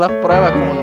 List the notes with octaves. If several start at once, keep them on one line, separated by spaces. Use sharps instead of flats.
A3 C#5
D#2
D5
F#3 C#5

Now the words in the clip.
las pruebas. Como que,